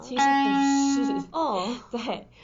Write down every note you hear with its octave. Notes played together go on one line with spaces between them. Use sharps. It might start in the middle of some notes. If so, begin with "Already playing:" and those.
C#4 G#5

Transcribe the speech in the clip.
其实不是。哦， 对，